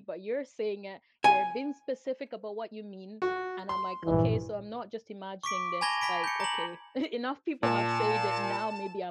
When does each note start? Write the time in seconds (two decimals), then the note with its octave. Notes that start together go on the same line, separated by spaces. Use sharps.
1.24 G#5
3.22 F#4
3.69 C6
4.05 A#1 G2 E3
5.43 C#6 D6 B6 D7
5.81 G#5 A5 B5 G#6 A#6 G7
6.01 G#5 B5 B6 D7
6.24 G6 C#7
6.40 A#5 F#7
7.63 A#2 A5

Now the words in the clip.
but you're saying it. You're being specific about what you mean and i'm like okay so i'm not just imagining this like okay enough people have said it. Now maybe i